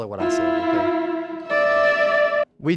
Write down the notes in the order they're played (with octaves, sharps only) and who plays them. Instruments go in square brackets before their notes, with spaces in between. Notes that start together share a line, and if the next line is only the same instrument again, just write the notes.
[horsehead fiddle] E4 F4
D5 E5